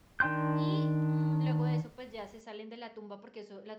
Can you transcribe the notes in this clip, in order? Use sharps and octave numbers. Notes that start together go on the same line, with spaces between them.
D#3 D4 G5 C6 G6